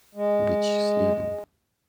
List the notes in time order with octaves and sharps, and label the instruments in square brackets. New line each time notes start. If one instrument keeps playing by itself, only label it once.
[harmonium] G#3